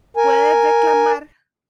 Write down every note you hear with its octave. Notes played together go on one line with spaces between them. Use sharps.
A#4 G#5